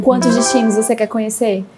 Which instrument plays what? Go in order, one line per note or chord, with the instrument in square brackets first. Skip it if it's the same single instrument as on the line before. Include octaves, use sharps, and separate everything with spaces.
[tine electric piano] E4
C5
G4
G5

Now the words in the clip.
quantos destinos você quer conhecer.